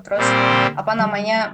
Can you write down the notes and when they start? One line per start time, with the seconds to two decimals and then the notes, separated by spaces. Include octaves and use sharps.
0.17 A#2 G3 C4 G4 C5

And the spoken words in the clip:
Terus apa namanya